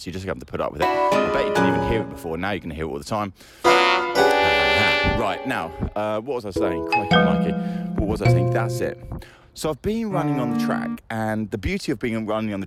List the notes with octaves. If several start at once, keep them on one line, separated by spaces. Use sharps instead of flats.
D4 E4 F#4 B5
G#3 C4 D4 F4 D5 D#5 D#6
F#2 A#2 G#5 A#5 F#6
F#3 B3 C#4 D4 F4 B4 F5
C#4 D4 G4 G#4 B4 F#5
E4 G#4 B4
G#5
F3 G3 G#3 B4 F5 F#5
B2 F4 C5 F5
D3
A#3